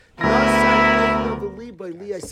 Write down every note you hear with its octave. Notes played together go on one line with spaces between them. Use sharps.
D2 B3 E4 A#4 E5 A#6